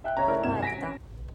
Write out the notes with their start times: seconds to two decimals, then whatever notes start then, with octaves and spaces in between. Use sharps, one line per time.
0.04 E5 G5 F#6
0.17 C#3 C#5 E5 A#5
0.28 E4 A#4 D5
0.43 G#1 C3 G#6 E7
0.62 G#5 A#6 B6 D7
0.78 C#4